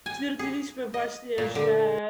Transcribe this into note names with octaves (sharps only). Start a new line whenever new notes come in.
G#5
G#4
D#5
A#2
D3